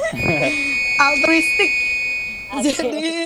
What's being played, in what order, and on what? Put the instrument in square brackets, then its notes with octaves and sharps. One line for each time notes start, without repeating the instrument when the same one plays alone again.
[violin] C#7 D#7